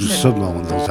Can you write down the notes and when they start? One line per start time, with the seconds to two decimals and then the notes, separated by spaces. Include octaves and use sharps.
0.13 D3
0.41 E2
0.68 D3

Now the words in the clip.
sommes dans